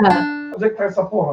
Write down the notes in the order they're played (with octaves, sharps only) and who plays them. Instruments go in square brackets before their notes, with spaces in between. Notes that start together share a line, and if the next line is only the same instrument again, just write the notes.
[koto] D4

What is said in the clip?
Onde é que tá essa porra?